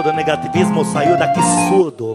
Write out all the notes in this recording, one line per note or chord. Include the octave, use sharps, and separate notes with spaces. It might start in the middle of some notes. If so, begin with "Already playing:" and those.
Already playing: G5
E2
C3 F3 G#3
C#3 F5
E5
F5
F3 A#3 D4 A#5
A5
G#5
G5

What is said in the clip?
do negativismo saiu daqui surdo,